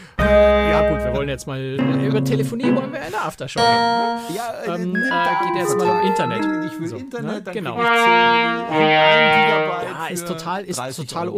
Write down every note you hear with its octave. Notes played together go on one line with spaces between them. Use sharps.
C2 G#3 D#5 G6
A#2 C#3 C4
D2 C3 G#3 B3
A#3
G#6
B5
G5
F4
G#4
A5
A#4
E6
D#4
A#3
D#3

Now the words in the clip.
Ja, gut, wir wollen jetzt mal äh, über Telefonie wollen wir eine Aftershow ja. reden. Ne? Ja, äh, ähm, äh, geht jetzt mal um Internet. Ich will so, Internet, ne? dann genau. kriege ich 10, 1 Gigabyte. Ja, ist total, ist total Euro.